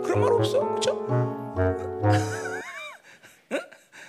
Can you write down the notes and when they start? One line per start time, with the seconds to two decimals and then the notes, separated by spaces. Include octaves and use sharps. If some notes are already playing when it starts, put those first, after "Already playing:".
Already playing: B2 G#4
0.14 G#2 G#3
0.39 A2
0.61 A3
1.09 B2 C#4
1.56 F#2 F#4
2.02 G#2 F#3